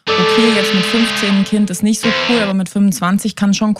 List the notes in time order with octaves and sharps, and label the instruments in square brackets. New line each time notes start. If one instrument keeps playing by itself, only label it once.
[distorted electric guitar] G#3 A3 [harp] A4 D5 E6
[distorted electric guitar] E2 [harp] C5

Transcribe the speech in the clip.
okay, jetzt mit 15 ein Kind ist nicht so cool, aber mit 25 kann schon